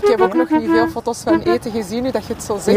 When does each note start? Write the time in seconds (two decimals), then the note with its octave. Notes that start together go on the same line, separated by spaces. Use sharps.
0.03 G#4
0.18 F#4
0.34 E4
0.50 D#4
0.66 E4
1.29 E4
1.46 F4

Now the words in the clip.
ik heb ook Ja. nog niet veel foto's van eten gezien, nu dat je het zo zegt.